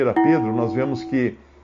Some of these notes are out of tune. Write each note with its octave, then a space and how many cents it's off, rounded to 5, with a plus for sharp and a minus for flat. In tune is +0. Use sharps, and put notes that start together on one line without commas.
E4 +0 F#5 +25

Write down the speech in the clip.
Pedro, nós vemos que